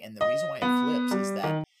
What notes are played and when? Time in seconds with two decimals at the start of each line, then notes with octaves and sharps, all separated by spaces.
0.21 D#5
0.62 B3
1.11 G3
1.44 D#3